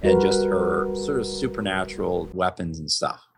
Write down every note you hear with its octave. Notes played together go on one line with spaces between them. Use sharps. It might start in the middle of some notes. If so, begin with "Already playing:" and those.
G3 F#4 A#4 B4